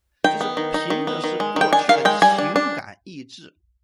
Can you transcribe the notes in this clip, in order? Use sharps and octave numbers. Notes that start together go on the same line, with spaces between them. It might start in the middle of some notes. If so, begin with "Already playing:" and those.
D#3 G5
B3
D#3
D#4
D#3
B3
D#3
G#3
D#3 G5
D4 G#5
D#3 F5
G#3 G5
G3 G#5
D4
D4